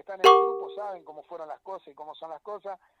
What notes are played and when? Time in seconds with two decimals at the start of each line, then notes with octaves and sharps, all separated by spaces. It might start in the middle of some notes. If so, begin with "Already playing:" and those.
0.24 G4 A#4 F#5 C#6 D6